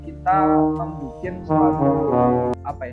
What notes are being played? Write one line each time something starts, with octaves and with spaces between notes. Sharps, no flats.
D#3
D#3
C#3
B2